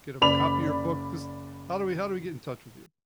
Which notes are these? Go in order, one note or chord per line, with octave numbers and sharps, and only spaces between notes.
F#1 D5 B5 F7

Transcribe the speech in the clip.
get a copy of your book. Just how do we how do we get in touch with you?